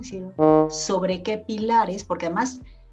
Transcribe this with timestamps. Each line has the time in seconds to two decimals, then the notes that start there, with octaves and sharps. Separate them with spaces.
0.39 D#3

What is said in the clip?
Es decir, sobre qué pilares, porque además